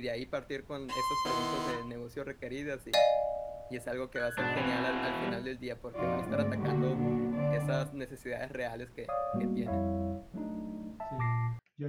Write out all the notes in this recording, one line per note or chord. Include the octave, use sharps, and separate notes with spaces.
C6
D#3 B3 E4
D5 D#5 F5 G#5
F#6 G#6
G#2 B2 D4
B2 E3 C4
G3
F2 C3 D#4 F4 F#4 D5
D2 G#2 G#3 A#3 C4 D5
D3 D#3 A#3 F#4 G4
A#2 D3 F#3 B3 D4 F#4
D3 C4 D4 D5
C#5 D5 F5 D#6
A2 G3 G#3 A#3 B3 F#4
F2 G3 E4 C#5 E5 F5
F#3 A3 D4 D#4
E5 A5
A#2 A5 D6 A#6 C7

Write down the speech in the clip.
de ahí partir con esas preguntas de negocio requeridas y, es algo que va a ser genial al, final del día porque van a estar atacando esas necesidades reales que, que tienen. Sí, yo